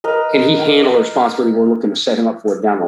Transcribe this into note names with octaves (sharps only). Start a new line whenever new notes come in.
A#4 B4 D#5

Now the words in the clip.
Can he handle the responsibility we're looking to set him up for it down the